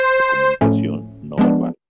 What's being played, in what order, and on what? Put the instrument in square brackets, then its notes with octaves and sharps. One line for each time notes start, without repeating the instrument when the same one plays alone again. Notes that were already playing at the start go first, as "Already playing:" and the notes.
Already playing: [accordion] C5
[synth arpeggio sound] A2 F3 A3 C#4
F3 G#3 B3 D4